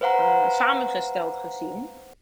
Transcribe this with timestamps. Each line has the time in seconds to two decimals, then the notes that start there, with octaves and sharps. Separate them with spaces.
0.01 B4 C5 F5 F#5 A#5